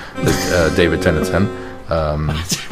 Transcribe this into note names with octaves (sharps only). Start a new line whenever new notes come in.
F#2 C4